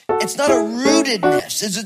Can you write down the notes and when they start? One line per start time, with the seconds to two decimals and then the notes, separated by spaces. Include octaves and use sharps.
0.09 F#4 A4
0.47 E4 G#4
0.85 A3 C#4
1.23 D4 F#4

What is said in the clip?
it's not a rootedness.